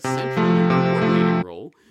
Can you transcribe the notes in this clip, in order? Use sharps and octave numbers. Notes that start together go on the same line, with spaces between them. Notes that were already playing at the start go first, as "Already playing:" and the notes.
C3
F3 A3
C3
F3 A3